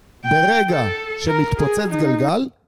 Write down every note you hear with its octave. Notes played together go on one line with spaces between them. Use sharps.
G5
A4
A#4
G#4
D#4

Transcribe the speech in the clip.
ברגע שמתפוצץ גלגל,